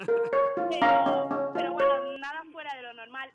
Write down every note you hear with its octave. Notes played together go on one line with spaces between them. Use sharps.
A#4
C#5
F4
C#4 F5 A#5
C#4
C#4
F4
C#5